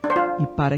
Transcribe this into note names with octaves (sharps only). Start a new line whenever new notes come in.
D4
C5
F4